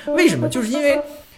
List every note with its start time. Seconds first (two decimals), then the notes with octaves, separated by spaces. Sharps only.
0.07 D4
0.16 D#4
0.29 E4
0.42 D#4
0.55 E4
0.74 E4
0.90 D#4
0.94 D4